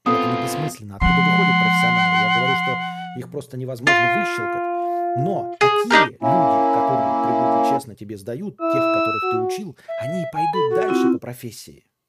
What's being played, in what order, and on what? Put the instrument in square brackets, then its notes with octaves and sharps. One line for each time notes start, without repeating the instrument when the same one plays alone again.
[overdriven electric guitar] E2 F4 [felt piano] B3 C4 A4 [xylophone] D#6
[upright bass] F3 G#3 [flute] F#5 [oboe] C6
[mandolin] F4
G#4
D4 D#4 G4 A#4
[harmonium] A#3 C#4 E4
[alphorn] E4 [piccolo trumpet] E6
[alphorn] F#4
[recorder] E5
G#5
[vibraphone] A4 [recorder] B5
[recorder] F#4
[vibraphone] C4 E4 F4